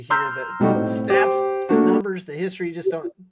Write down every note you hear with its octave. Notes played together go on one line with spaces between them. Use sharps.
A#5 C6 E6 F6 G6
B2 G3 A3 D#4 F#4
A2 C4
G4 C5
A3 A#3 D4 F#4